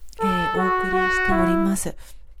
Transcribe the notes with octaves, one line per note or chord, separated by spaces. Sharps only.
A4
F#4
F#4
E4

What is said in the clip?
えお送りしております。